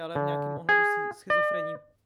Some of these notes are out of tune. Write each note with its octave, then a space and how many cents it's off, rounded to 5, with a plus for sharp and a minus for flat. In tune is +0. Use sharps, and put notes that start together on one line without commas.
D3 -35
G#4 -10
D5 +40